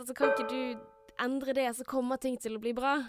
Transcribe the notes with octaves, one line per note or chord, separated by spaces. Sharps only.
A4 C#5 A5 E6